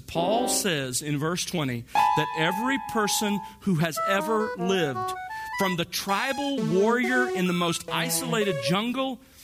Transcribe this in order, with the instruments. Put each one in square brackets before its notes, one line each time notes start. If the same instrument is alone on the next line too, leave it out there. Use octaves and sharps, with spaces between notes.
[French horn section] F#3 G3 C4 D#4 G4 G#4
[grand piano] G#5 A5 B5
[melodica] E5
D#4
B4
A#3
F#5
F#4
F#5
A5
B5
[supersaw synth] G#5
A3
F#4
E6
E3
C#5